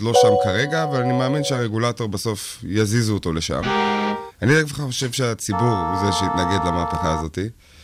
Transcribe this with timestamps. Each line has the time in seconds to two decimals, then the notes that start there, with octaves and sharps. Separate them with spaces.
0.14 B4 C#5 F#5
3.63 G#2 G4 A#4 F#5
5.52 A#3 A4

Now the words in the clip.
לא שם כרגע, אבל אני מאמין שהרגולטור בסוף יזיזו אותו לשם. אני דווקא חושב שהציבור הוא זה שיתנגד למהפכה הזאת.